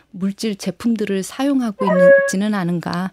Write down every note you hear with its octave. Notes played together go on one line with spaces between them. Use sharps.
C5
B5
D#5
C#5